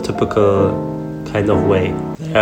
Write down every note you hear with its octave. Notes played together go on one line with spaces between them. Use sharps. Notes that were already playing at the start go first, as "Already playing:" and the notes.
Already playing: F#2 F3 A3 F#4 A#4 C5
F5
D#5
C#5
C3 D#3 A3 A4 C5
F#2 D#3 F#3 A3